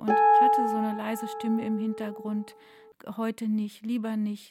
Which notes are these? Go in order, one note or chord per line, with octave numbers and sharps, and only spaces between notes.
A4 G#5